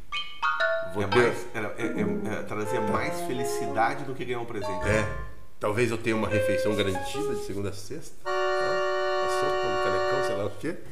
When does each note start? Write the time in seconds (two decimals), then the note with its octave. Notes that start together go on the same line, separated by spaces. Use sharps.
0.12 D6 C#7 D#7 F#7 G7
0.43 A#5 C#6 D#6 F6 F#6
0.60 E5 F6 F#6 A6
1.12 B4 G#5 A#5 E6 G6 G7
1.81 B3 D#4 F6
1.94 F3 G#3 A3 B3 C#4 D#4
2.17 G3
2.62 A4 C5
3.05 F3 F4
3.35 F4 G#4
3.67 C#4
4.62 D#5 A5 C#6
4.81 G#1 F#2 C5 D6 F6 A6
4.93 C#3 C6
5.07 A1
6.13 C#5
6.31 C5
6.69 C#5
6.95 G#5
7.14 G#4
8.26 F#4 D5 A#5 F6 F#6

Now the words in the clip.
Vou É ter- mais, era- é- é- é- trazia mais felicidade do que ganhar um presente. É, talvez eu tenha uma refeição garantida de segunda a sexta. Não, a sopa, um canecão, sei lá o quê.